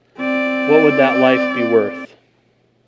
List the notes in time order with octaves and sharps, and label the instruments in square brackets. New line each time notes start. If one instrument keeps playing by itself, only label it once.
[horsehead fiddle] C4 D5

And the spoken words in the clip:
what would that life be worth